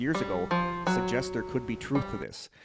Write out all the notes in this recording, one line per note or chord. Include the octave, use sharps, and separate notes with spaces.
G3
F3
F#3
G3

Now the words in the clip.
years ago, suggests there could be truth to this.